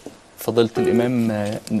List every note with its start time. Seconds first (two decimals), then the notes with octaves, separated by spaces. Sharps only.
0.77 F#4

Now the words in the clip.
فضيله الإمام آه،